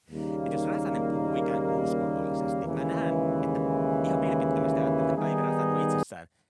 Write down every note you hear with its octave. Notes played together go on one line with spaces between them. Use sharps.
D#2 C#3 G3 A#3 D#4
D#2 C#3 E3 G#3
D#3 G3 B3 D#4 G#4